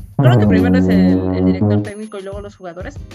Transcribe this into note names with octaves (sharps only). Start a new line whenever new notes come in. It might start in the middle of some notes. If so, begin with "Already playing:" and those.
C#3
B2
G#2
F#2
G#2